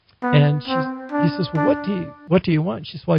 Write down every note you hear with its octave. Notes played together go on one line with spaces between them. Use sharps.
B3
C4
D4
D4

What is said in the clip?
and she's he says, "Well, what do you what do you want?" She says, "Well,